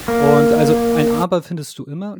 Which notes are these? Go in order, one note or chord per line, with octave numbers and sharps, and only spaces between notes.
A#3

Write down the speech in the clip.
und also ein Aber findest du immer.